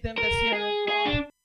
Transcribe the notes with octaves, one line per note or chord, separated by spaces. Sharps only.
A#4
G#4
G#4
D4